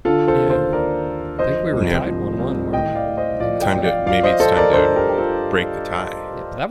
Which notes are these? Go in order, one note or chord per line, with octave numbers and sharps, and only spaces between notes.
D3 F4 A4
A4 C5
D#2
A4 C5
D3 A#4 D5
D#2
F3 C5 D#5
C2
F3
C2
A2 D#5 G5
D5 F5
A2
C5 D#5
F3 D5 F5
D#5 G5
F3
D5 F5
F3 D5 F5
C5 D#5
F3 A4 C5
A#4 D5
G2 A4 C5
G4 A#4
G2 G4
F4 A4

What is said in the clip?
yeah. I think we were Yeah. tied one one, weren't we? I think that's Time that. to maybe it's time to break the tie. Yeah, but that